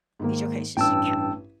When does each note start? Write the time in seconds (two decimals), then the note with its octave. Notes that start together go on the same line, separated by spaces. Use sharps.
0.19 G#2 D#3 A#3
0.77 A1 G2 G5 A5 E6